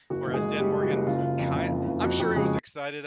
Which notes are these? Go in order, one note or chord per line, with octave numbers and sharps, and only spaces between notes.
F#1 F#4
F#1
G#3 G#4
F#1
F#1 G3 G4
F#1
F#4
F#1
C#3 F4
F#1
F2
F#1
F2
F#1
F2 F#4
F2 F#4
C#3 G#3 G#4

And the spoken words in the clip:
whereas Dan Morgan kind I'm sure he was excited.